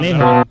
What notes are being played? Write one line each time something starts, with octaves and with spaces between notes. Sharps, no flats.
B2 B4 F5 A5 C6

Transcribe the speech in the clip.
claro, claro.